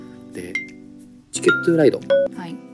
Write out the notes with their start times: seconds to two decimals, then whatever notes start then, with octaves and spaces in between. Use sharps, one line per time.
0.55 C7
1.49 F6
2.10 C#5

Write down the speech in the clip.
でチケットライド、はい。